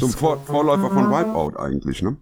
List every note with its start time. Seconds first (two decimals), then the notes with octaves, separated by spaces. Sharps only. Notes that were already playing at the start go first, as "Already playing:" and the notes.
0.23 C#3
0.49 D3
0.74 G3
0.89 G3
1.01 G#3
1.20 A3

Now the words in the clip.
So ein Vor Vorläufer von Wipeout eigentlich, ne?